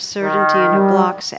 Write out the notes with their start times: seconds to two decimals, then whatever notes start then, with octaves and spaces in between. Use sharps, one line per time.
0.22 D#3
0.71 G3